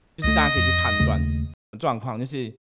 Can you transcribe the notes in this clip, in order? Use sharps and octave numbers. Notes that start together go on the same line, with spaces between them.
C#2 A3 D#5
F2
D#2 C#3 A3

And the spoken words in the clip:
就是大家可以去判断状况，就是